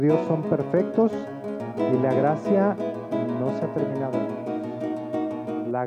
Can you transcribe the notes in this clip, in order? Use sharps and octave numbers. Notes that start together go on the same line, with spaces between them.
F#3 B3 E4
C#3
G#3 C#4
C#3
G#3 C#4
C#3
G#3 C#4
C#3
G#3 C#4
A#2
G#3 B3 E4
A#2
G#3 B3 E4
A#2
G#3 B3 E4
A#2
G#3 B3 E4
A#2
G#3 C#4 E4
A#2
G#3 C#4 E4
A#2
G#3 C#4 E4
A#2
G#3 C#4 E4
B2
A#3 D#4 F#4
B2
A#3 D#4 F#4
B2
A#3 D#4 F#4
B2
A#3 D#4 F#4